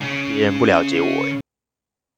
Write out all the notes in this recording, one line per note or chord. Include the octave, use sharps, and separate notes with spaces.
C#3 C#4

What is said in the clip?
别人不了解我，诶，